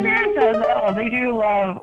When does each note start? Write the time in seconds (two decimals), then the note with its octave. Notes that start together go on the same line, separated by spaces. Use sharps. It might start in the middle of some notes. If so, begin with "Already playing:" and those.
Already playing: B2 G#3 G4
0.17 G#4
0.41 A4
0.54 D#5
0.64 D5
0.88 E5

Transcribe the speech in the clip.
parents' house. Oh, they do love